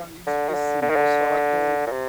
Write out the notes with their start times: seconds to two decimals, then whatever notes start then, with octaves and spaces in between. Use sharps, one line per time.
0.27 D3
0.49 D#3
0.54 D3
0.82 D3
0.89 D#3
0.96 D3
1.87 A#2
1.92 C3